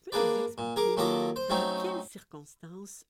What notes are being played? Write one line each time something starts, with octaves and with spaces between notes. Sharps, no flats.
A#3 D4 G#4 B4 D5
A#2
G#4 A#4 D6
D#2 F#3 F4 A4 D#5 D6
C5
F#3 A3 C4 C#4 D#4